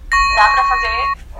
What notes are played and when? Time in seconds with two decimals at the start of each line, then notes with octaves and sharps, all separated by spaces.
0.12 C#6 A#6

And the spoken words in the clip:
Dá para fazer.